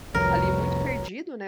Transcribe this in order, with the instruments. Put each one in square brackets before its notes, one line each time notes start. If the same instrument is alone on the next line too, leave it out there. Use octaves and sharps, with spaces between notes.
[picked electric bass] C2 F2 [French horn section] F#4 B4 C#5 [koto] A#4